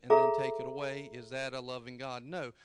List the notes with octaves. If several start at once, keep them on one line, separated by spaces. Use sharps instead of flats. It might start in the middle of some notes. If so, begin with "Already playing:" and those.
G#4 A4 E5 A#5